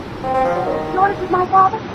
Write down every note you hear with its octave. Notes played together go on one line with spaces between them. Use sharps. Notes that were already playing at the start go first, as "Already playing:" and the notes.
C4
C4
F3
F#3
D#3